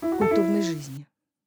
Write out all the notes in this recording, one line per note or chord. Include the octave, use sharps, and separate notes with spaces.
E4
F#4
A4
E4